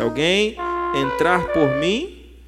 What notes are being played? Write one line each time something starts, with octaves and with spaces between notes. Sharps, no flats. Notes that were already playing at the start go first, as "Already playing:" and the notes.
Already playing: D#4
F4
B4
D5